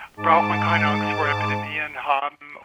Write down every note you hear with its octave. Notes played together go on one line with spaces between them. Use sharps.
G#2 A5 D6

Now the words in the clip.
braucht man keine Angst vor Epidemien haben.